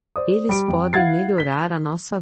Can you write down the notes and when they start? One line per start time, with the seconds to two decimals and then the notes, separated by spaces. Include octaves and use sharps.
0.16 C5 D5 D#6
0.49 G3 D7
0.68 F2
0.93 E4 F5 F#5 G#6 A6 C7
1.38 B6 G7